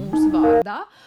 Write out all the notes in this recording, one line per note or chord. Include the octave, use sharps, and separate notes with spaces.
D#4
A#4 F5